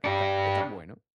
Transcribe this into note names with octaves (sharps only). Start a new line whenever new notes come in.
D4 G4